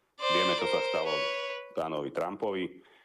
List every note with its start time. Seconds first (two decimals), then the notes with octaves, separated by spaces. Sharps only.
0.20 C5 D5
0.63 A#4 C5
1.06 B4 C#5